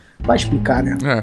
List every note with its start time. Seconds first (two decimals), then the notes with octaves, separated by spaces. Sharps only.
0.20 A#1 E2
0.39 A2
0.51 G#3
0.75 F#3 C#4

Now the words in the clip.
Vai explicar, né? É.